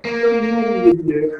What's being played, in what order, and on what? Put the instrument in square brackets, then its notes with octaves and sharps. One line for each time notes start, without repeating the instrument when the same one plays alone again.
[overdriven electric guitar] A#3